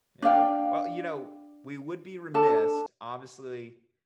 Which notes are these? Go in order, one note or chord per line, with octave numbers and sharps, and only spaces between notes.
D4 D5 F5 G5
D4 A4 A5